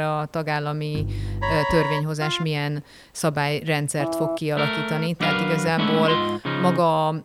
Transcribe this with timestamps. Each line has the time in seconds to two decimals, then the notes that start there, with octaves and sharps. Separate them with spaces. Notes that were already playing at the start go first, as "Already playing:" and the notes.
0.95 G1 D#3
1.42 C#5 A#5 B5
1.69 D4
2.21 F4 F5
4.00 E3
4.57 A3 A#4
5.20 F#3 D4 E4 A#4 B4 F5
5.77 G#3 A3 B3 C#4 D4 E4
6.08 G#2 F4 D#5 C6
6.45 C#3 F3 C#4 D#4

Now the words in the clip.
a tagállami törvényhozás milyen szabályrendszert fog kialakítani. Tehát igazából maga